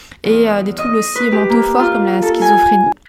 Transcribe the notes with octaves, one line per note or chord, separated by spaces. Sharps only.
E2
D#5
B4
G4
A#3
F4
A4
G#5